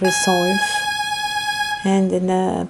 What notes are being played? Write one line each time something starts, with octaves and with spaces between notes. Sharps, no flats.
G#5 G#6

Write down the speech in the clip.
resolve. And in the